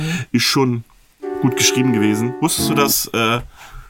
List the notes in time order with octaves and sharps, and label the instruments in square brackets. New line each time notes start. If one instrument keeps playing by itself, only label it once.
[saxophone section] D4 F#4 [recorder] G4
[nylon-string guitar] C#3 A3 [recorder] E4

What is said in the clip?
Ist schon gut geschrieben gewesen. Wusstest du, dass äh,